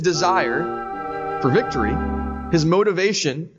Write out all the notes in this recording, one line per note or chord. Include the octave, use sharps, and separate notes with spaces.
A#2 G4 E6
G2 D#3 D4
C#2 B3